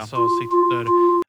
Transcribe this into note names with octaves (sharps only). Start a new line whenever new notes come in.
F4
F4
F4